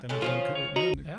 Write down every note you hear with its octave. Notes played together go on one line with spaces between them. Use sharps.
C#3 G#3 A4
D#3 F3 C#4 F4 C5
C#5
F#4 D#5 A#5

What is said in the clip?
Damit du den äh, ne, Ja.